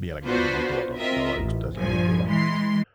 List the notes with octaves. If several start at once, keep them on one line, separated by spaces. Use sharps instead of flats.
B3 D4 F4 F#4 B4 C5
C4 F4 A#4 D#5 E5
A1
A#1 G2 F3 G#5
E3 G#3 C6